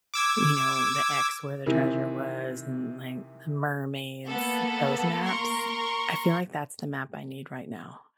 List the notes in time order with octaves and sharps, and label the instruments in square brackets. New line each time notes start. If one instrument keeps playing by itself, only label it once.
[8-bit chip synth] D6 E6 G#6
[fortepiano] C3 D#3 E3
[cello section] A#3 [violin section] B3 A4
[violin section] A#4 C6 C#6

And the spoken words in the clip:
you know the X where the treasure was and like the mermaids those maps i feel like that's the map i need right now